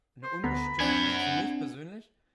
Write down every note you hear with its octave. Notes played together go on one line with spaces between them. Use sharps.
C5
D2 B3 A#5 B5
C4 D4 F#5 G#5 G#6